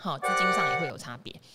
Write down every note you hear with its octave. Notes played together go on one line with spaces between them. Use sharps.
G4 A#4 C5 D5 F#5